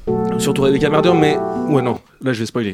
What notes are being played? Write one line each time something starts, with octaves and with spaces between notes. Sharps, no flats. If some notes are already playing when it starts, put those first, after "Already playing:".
B2 F#3 A3 F#4 A4
A4
G4
F#4
E4 G4
B3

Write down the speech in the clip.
Surtout Rebecca Marder, mais ouais non, là je vais spoiler.